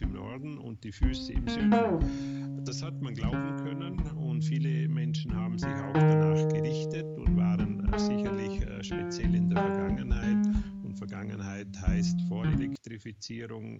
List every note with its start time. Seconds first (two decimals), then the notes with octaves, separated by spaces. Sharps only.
0.03 C4
1.03 C4
1.35 C4
1.47 A#3
1.59 G#3
1.72 A#3
1.93 D#3
2.01 C#3
3.23 D#3
3.32 C#3
3.98 D#3
5.29 F3
5.62 C#3
5.94 D#3
7.26 F3
7.59 G3
7.87 G3
7.93 G#3
8.25 G3
8.59 G3
8.91 F3
9.23 F3
9.56 G3
9.89 G3
10.11 A#3
10.23 G#3
10.55 G3
11.87 F3
12.44 D#3
12.53 C#3